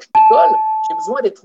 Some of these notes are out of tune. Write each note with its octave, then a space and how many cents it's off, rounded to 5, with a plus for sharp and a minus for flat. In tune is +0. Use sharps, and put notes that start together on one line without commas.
A5 -20